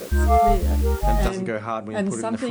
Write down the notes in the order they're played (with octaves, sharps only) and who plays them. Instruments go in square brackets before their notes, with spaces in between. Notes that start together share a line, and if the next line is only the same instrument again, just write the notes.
[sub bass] C#2 [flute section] D#4 F4 G6
[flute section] A4 F5 D6
[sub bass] D1
[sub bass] C#2 [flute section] D4
[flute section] G4 A#4
[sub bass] G1 [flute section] D#5 G#5